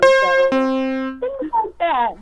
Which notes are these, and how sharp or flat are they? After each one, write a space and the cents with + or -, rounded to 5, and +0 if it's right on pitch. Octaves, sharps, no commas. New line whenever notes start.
C5 +30
C4 +10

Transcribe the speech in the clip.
patients. So things like that.